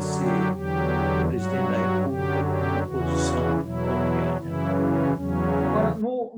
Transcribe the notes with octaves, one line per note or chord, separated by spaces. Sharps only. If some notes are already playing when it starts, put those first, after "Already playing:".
Already playing: F#2 D3 F#3
G4
E2 D3 F#3 G4
G2 F#3 F#4
F#2 D3 F#3 G4
G4
E2 C#3 E3 F#4
E2 B2 F#3 E4
F#2 C#3 E3 E4
C#4
E2 C#3 F#3 C#4